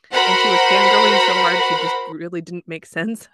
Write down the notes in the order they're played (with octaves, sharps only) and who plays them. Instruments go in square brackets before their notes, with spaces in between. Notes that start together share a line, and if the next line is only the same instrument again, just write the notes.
[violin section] F#4 A#4 C5 F#5 B5